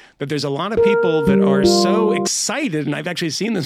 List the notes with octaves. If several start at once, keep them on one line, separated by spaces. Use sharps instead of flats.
A#4
G3
F4